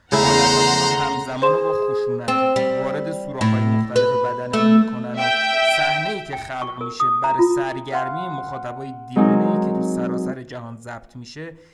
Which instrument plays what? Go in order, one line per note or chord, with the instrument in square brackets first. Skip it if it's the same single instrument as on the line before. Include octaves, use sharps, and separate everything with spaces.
[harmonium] E2 [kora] C#3 A3 E4 [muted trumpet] C5 [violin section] F#5 A#5 C6
[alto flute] G#4 [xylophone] C5 C6 E7
[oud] C4
G3
A2
B4
A3
[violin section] E5 G5
[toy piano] G5
C#6
A#4
D#6
A#5
F4
[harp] F5 F#5 C6
F#3 G#3 C4 D#4 G#4 A#4